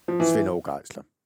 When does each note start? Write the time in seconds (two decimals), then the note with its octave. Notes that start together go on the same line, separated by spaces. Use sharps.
0.08 F3
0.20 E3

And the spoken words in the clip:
Svend Aage Geisler.